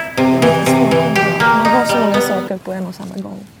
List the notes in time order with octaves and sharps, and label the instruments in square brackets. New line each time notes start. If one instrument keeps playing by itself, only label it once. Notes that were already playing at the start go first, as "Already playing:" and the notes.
Already playing: [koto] E4
C3
E3
C3
E3
G4
A#3
D#4
G3
B3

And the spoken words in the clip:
Ja. Lite svår kombo, ja. Kan man vara så många saker på en och samma gång?